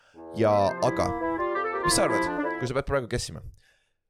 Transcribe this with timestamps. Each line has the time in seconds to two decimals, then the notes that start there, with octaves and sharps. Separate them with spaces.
0.15 E2
0.33 A#3
0.50 C3 E5
0.59 D5
0.67 F3 C5
0.77 F4
0.85 G2 E4
1.03 A#3
1.20 E3 E4
1.38 G3 F4
1.55 F2 G4
1.64 A4
1.73 A#3 G4
1.82 F4
1.90 C3 E4
2.08 F3 E4
2.25 F2 D4
2.38 D4
2.42 F2 E4